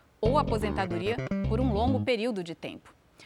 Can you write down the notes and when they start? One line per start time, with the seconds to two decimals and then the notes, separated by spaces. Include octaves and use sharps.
0.25 F#1
0.47 F1
0.61 D2
0.78 A2
0.90 A2
1.06 G#2
1.18 C3
1.31 G3
1.44 C2
1.61 C#2
1.75 D#2
1.87 G#2